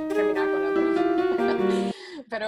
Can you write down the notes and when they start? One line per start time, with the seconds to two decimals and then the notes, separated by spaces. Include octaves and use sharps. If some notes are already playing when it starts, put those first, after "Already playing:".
Already playing: D#4
0.10 G4
0.14 G#4
0.35 G4
0.76 E4
0.96 F4
1.17 F4 F#4
1.38 A#3 G4
1.48 A#3
1.58 G3 F#4